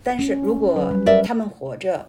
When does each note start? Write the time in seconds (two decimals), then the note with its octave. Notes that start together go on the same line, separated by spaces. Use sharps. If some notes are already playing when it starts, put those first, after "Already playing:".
0.19 C#4
0.76 F#3 B4
0.91 G3
1.06 A#4 D5 E5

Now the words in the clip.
但是如果他们活着。